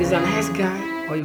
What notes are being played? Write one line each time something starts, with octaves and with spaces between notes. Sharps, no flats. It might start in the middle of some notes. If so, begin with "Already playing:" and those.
Already playing: E2 C#3 E3
G#4
E4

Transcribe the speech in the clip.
is an ex guy or a